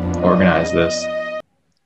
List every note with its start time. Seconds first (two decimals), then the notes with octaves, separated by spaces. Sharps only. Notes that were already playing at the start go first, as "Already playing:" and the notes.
Already playing: F2 F3 B3 D4
0.18 D#5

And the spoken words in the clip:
organize this.